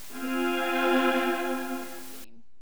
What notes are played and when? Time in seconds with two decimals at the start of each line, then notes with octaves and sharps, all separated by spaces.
0.12 C4 F4 F5 G#5